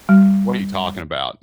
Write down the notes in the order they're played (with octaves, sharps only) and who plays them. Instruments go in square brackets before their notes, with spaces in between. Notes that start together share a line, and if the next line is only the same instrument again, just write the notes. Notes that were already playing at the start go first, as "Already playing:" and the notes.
[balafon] G3